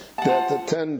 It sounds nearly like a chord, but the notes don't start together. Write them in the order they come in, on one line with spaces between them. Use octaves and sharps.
A5 F#5 C5 F4